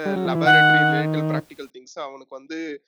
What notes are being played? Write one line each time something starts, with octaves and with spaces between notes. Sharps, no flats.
G3
F#3
F3
E3
D#3 F#5